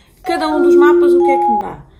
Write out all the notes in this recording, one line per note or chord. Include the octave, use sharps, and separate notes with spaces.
F#5
F4
G#5